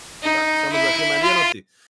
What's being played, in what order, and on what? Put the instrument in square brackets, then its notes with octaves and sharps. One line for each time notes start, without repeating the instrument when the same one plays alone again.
[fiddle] D#4
E4
F4